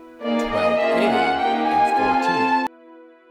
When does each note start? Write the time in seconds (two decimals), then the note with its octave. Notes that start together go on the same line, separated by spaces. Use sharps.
0.21 A#3 D#4 G#4 D5
0.50 D#5
0.79 A#3 C#4 F4 G#4 E5
1.07 F#5
1.36 A#3 D#4 G4 G5
1.65 G#5
1.94 C4 F4 A4 G#5
2.22 A5